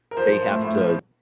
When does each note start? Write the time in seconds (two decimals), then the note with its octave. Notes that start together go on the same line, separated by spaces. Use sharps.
0.11 A#4
0.17 F3 C5
0.32 F3
0.47 A2
0.62 A2
0.77 F3